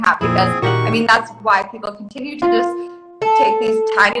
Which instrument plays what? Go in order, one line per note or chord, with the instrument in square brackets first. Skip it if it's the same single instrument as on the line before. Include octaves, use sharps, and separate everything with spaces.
[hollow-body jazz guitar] F2 A#2 [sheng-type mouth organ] C4 G#4 [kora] E4
[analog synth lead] A#2 [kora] D#3 G4 F#5 [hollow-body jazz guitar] F#4 A#4 [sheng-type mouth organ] C#6
[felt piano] F4
[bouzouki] A4